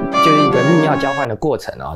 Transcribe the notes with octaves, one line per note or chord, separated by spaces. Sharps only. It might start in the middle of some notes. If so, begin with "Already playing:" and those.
Already playing: E3 G3 C#4 E4 G4
F4 D5
G4
F3 F4
D3 D4
C#5
A#3
C#4 C#5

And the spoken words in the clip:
就是一个密钥交换的过程哦。